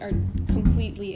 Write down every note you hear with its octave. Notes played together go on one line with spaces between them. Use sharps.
F#2
F2
F#2
E2